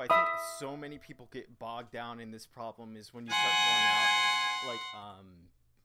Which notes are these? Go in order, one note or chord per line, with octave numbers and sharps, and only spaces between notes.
E5 B5 D#6
F#5 G#5 C6